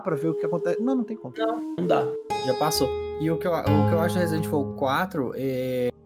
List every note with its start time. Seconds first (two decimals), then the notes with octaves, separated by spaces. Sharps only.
0.09 G#4
1.37 D#4
1.84 A4
2.30 G#4
3.67 G#2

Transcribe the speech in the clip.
pra ver o que acontece. Não, não tem como. Não dá. Já passou. E o que eu, o que eu acho do Resident Evil 4 é,